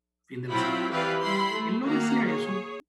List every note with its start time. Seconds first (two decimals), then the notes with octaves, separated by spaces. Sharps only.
0.50 F#3 C4 E4 F4 G5 B5
0.91 E3 G4 B4 D5 F5
1.21 G3 E4 B5 C6
1.52 A3
1.86 D#3 A#3 F#4 A#5
2.24 G#4 C#5